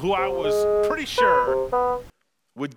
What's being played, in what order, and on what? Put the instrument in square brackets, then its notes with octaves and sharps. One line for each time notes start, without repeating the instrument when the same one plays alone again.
[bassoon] C3
G#3
B4
C3
B3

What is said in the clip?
who I was pretty sure would